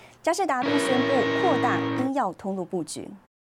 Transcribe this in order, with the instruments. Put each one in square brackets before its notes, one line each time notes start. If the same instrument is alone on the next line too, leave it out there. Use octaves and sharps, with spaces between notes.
[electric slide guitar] C#4 E4 B4 [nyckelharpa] A#4